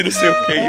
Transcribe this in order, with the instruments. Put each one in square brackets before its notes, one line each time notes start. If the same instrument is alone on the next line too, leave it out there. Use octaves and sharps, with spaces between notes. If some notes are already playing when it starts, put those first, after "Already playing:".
[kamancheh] D#5